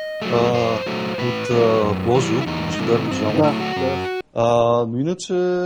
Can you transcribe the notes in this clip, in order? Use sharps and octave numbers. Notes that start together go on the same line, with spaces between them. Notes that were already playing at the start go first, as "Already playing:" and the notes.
Already playing: D#5
F#3 A3
F#2 C5
F#3 A3
A2 B4
F#3 A3
F#2
E3 G3
E4
E2 D#4
C3 E3 A3
G2 C4
D#4
F#3 A3 E4
F#4
F#2